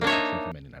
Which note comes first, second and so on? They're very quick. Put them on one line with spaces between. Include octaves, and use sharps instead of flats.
A#3 D4 C#5 E5 D#4